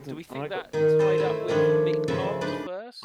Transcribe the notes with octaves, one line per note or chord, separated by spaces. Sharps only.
D#3 D#4
A4 C5 D#5
A3 E4
D#3 F3 D4 B4 C#5
C#3 F3 B4 E5
D4 D#4 B4